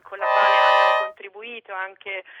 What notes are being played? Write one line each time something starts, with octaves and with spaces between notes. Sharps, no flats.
C5 D5 D#5 G5 A5 B5